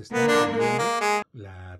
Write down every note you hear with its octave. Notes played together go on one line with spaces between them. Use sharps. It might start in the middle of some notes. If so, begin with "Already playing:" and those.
A#3 B3
D3 D4
G#3
A#3
G#3